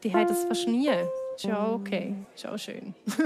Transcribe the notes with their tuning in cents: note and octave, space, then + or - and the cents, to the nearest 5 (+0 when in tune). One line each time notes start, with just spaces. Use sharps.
F4 +0
C5 +0
G3 +20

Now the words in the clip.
die haben das fast nie. Ist ja auch okay, ist auch schön.